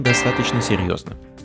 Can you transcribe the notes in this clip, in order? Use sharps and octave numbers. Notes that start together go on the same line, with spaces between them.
A#2 D3 G4 C5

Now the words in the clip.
достаточно серьезна.